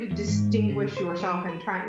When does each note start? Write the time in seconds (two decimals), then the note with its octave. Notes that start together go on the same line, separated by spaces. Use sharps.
0.11 E2
0.28 G#2
0.70 C#3
0.97 C5
1.20 F#3
1.49 B4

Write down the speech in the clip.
to distinguish yourself and trying,